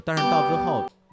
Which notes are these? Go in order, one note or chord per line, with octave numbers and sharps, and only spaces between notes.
G3 B3 G4